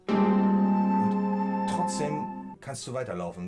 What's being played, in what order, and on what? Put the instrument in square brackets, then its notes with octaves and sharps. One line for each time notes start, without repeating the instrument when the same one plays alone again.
[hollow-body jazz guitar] A#2 G3 [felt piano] G#3 [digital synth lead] C4 [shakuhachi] A5